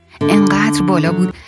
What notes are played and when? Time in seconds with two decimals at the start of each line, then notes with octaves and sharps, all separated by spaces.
0.21 D3
1.06 F#3